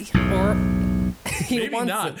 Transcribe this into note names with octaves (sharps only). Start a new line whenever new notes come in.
B1 E2 A2